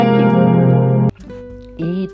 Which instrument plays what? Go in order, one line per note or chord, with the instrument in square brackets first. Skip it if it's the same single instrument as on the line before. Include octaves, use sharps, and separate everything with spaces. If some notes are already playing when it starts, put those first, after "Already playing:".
Already playing: [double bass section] C3 F3 G#3 [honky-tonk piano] A#3